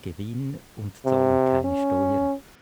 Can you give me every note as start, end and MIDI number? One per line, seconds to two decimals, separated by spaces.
1.05 1.59 48
1.65 2.34 61